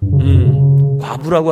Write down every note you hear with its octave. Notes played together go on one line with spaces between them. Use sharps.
G2
C#3
F#2
B2
C#3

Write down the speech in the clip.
음, 과부라고